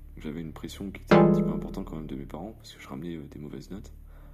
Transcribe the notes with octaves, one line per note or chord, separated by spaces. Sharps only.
E3 G3 G#3 F4 G#4 A4